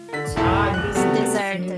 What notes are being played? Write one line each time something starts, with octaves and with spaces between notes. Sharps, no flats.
D3 B6
E1 A2 E4 A4
D#1 F#6
C3 G3 A3 B3 F#4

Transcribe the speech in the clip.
ah, entendi. deserta.